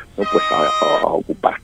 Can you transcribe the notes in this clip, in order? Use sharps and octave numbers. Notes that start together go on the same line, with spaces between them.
C4 D#5